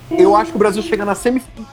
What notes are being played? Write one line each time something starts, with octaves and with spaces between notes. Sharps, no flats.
E4 F4